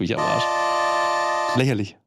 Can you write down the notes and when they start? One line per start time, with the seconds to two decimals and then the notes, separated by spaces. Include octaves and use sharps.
0.17 F4 D5 D#5 A5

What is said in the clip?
mich am Arsch. Lächerlich.